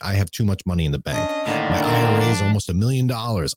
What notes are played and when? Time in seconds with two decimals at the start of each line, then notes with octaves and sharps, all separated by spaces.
1.12 C#4 D4 D#5
1.47 A2 D3 D#3 A#3 D4
1.89 A#2 C4
2.20 F3 D4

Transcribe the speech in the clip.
I have too much money in the bank. My IRA is almost a million dollars.